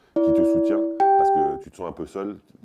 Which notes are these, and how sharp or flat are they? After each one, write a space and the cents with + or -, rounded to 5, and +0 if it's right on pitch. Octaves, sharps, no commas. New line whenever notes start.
E4 +0 D5 -30
G4 +0 G5 +0